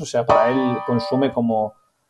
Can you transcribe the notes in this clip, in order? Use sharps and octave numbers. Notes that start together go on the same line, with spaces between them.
D5 G5 A#5 B5 C#6 D#6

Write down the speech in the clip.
O sea, para él consume como